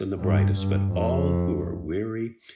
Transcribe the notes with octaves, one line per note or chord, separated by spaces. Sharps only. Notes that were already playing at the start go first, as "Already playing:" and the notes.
G2
G2
F2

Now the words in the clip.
and the brightest, but all who are weary